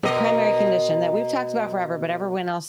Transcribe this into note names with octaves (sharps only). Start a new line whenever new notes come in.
B2 A#4 D#5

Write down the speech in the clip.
The primary condition that we've talked about forever, but everyone else